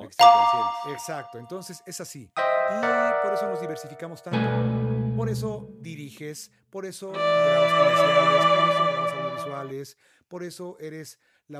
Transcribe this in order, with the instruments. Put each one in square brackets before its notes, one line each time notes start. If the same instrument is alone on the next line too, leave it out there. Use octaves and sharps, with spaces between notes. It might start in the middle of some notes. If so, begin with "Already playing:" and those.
[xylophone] F5 A#5 D6
[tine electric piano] C5 D#5 E5 G5 D#6
A#4 D5 E5 F#5
[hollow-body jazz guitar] C#2 B2 G3 A3 B4 G#5
[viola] E3 D5